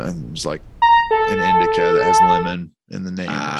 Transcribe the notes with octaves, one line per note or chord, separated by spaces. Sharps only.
A#5
A4